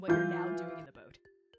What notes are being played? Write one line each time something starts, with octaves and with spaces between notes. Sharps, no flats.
E3 F4 G6